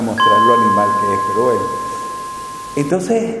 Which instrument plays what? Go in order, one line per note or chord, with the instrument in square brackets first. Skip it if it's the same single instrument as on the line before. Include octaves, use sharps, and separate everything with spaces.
[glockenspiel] C6 G#6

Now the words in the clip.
mostrar lo animal que es, pero bueno. Entonces